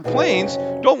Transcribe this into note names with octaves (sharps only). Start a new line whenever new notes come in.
D#2 B2 E3 F3 G#3
F2 C3 F#3 C#4